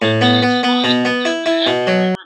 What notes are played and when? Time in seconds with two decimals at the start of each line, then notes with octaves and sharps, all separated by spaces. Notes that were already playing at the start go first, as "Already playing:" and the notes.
0.02 A2
0.21 B3
0.42 B3
0.63 B3
0.84 B2
1.05 B3
1.25 E4
1.46 E4
1.66 B2
1.87 F#3